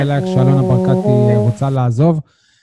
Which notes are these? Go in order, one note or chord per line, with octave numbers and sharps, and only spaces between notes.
F#3
F#3
G#3